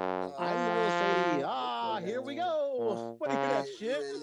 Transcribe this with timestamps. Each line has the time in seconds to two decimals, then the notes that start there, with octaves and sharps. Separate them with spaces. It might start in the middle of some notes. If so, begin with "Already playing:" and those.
Already playing: F#2
0.39 F3
1.83 A#2
2.78 A#2
3.26 C#3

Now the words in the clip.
uh, I'm the real Hate the Way shady. You Lie. Don't Ah, here we shit. go. Want to hear that shit?